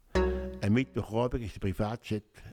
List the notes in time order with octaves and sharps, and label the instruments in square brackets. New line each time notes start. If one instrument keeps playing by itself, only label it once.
[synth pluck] C2 F#3 F#4 C#5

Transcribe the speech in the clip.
Am Mittwochabend ist der Privatjet